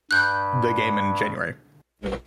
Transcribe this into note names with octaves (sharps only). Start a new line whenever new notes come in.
G2 F#6 G6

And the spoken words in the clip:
the game in January.